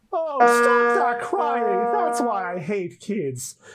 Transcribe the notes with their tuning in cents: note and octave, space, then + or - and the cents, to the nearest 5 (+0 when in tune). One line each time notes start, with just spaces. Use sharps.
A#3 +40
A#3 +30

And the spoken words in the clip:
Oh, stop that crying. That's why I hate kids.